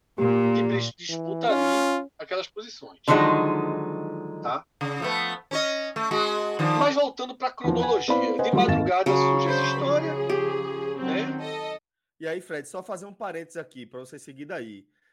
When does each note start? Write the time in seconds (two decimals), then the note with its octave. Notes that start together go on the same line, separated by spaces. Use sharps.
0.18 A#2 G4
1.09 E3
1.49 C#4 F4
3.08 D3 D#3 F3 F#3 G#3 D#4
4.81 C#3
5.00 F3 A3 B3
5.51 C#4 C#5 D#5
5.96 A3
6.11 G#3 F#4
6.59 D#3 F3 D4
7.64 E2 F3
7.80 B4 F#5 G#5
8.08 B3 C4 E4 D5 F5 B5
8.39 B4 C5 D#5 F#5 G#5
8.53 F#3 G3 A3 F4
8.68 G#1 D#2 F5 A6 E7
9.06 C#3 F#3
9.46 D3 C5 B5
9.79 F3 G#4
10.29 G4
11.00 D#3 F#3 C4
11.40 A4 D#5